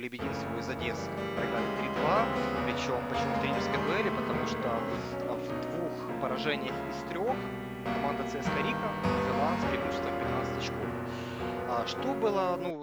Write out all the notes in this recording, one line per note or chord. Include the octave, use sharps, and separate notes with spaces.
F#1 F2 C#3 E3 A3
F#1 F2 C#3 E3
G3
G3
D2 C#3 E3 G3
G#3
G#3
D2 C#3 E3 G3 B3
C4
B3
F1 E2 C#3
F1 E2 C#3 A#3
G#3
G3
E1 D#2 D#3 G3 G#3
G#3
A3
B3
E1 D#2 D#3 G3
B3
C4
C#4
B1 B2 F#3
C#4
D4
B1 B2 F#3 D#4
D2 C#3 F3 A#3
A3
G#3
D2 C#3 F3
C2 B2 G3
C2 B2 G3 A#3
G1 G2 D#3
G1 G2 D#3 B3
B3
A#3
A#3
E1 E2 B2 G3 C#4
F4
F4
E1 E2 B2 G3
F#1 E2 B2 F#3
F#1 E2 B2 F#3 F4
B3
C4
B3
D#2 C#3 F#3 C#4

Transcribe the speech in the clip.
Лебединцеву из Одессы. Они проиграли 3-2. Причем, почему в тренерской дуэли? Потому что в двух поражениях из трех команда ЦСКА Рика вела с преимуществом 15 очков. А что было, ну,